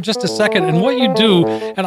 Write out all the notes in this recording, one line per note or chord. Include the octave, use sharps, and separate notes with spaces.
B3
A2
A3
F#4
A#3
B4
C4
A3
C2
A2
A3